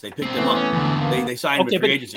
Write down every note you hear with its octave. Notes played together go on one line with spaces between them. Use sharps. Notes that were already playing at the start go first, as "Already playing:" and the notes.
C2 C4
E3 A3 B3 C4
C#4
E2 D3
A#3 B3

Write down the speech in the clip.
They picked him up. They they signed okay, him free agency.